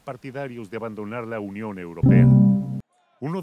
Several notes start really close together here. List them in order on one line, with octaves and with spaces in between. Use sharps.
C3 C4 G3 A#3